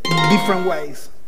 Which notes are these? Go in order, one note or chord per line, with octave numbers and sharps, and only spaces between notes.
C6
F5
A#5
F5
C#6